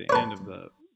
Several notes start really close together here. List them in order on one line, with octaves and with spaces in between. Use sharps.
C#5 B4 A5